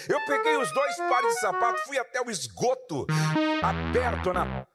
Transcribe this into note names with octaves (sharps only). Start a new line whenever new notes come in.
A5
A4
A#4
D#5
D#6
F5
F4
C#6
A#4
F#5
F#4
D#5
D#3
D#4
E2
C2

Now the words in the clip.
eu peguei os dois pares de sapato, fui até o esgoto aberto na